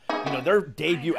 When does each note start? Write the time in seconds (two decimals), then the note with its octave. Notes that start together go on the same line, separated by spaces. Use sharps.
0.09 D#4 G#4
0.26 C#4 F#4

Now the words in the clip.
You know, their debut know.